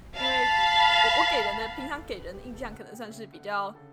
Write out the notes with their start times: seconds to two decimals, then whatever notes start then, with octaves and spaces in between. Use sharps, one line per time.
0.15 F5 A5 B5